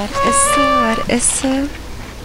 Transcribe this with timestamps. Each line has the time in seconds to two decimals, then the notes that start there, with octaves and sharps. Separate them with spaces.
0.15 C#5
0.47 D5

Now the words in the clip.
Waar is ze? Waar is ze?